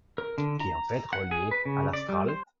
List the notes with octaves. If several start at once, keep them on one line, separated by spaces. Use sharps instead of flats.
A#4
D3
A#5
F#5
G#4
B4
C#3
D5
G3
C5